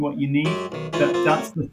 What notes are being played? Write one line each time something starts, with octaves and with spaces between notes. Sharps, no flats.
F#2 F#3 G#3 G4 D6
B1 D#3
E3 G#3 C#4 D#4 F4
A#3 C4 F4
G3 A3 A#4 C#5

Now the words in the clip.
what you need. That that's the